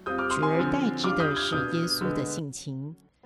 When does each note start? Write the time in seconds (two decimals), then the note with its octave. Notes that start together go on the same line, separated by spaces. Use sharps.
0.06 G3 C4 F4 D#6 G6
0.18 D6 F6
0.30 C6 D#6
0.42 G#5 C6
0.55 D3 F3 C4
1.04 G3 D4 F4 D6 F6
1.20 D#6 G6
1.36 F6 G#6
1.52 B2 B3 D4 D#6 G6
2.01 D3 G#3 B3